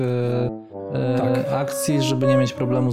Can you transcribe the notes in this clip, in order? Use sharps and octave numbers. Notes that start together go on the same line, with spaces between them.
A2
G2
C4
C#5
D#4
C#5
D4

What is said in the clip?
e, e, Tak. akcji, żeby nie mieć problemu